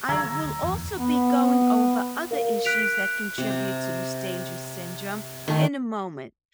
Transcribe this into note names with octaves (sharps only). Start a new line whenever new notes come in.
D3 F#3 A#5 E6 G#6
D2
E2
B3
A#4 F5
F#6 B6 D7 F7
C3
D#3 A3